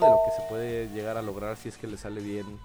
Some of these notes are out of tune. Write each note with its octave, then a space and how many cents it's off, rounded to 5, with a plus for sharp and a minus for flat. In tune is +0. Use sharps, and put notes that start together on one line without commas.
A#4 -10 E5 -15 A5 +35